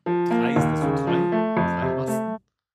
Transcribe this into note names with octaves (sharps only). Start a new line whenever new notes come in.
F3
A#3
D#2
C#3
F3
A3
F2
C3
A3